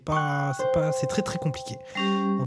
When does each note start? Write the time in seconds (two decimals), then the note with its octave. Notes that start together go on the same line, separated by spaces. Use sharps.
0.12 G5 C#6 F#6
0.59 C5
1.95 G3 C#4 G4 A#6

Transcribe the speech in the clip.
pas, c'est pas, c'est très très compliqué. En